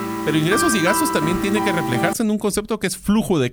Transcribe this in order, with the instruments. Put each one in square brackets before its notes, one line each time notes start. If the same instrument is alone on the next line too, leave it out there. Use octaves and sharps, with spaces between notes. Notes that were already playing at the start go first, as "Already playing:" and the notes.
Already playing: [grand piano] A2 G3 B5 E6
A2 G3 D6 G6
B5 E6
A2 G3
G5 B5
A2 G3 D5 G5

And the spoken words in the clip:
Pero ingresos y gastos también tiene que reflejarse en un concepto que es flujo de